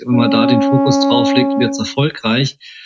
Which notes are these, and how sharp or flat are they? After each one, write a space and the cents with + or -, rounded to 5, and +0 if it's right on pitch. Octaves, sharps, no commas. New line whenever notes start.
C#4 -5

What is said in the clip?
Wenn man da den Fokus drauf legt, wird es erfolgreich.